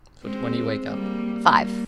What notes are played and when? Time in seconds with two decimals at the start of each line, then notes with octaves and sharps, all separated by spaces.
0.24 G#3 C4
0.86 G3 A#3
1.49 G3 A#3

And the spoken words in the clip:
So t- when do you wake up? 5